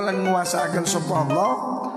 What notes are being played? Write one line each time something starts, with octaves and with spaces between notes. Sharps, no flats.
B4
F#5
C5
D5
E3
G3
D#3
C#3
D#5
C6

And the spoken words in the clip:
lan nguasakan sapa Allah.